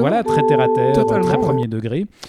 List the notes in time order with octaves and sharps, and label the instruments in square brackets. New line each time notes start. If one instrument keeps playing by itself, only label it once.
[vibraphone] B3 G4 A4 A5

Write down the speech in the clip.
voilà, très terre à terre, Totalement, très ouais. premier degré.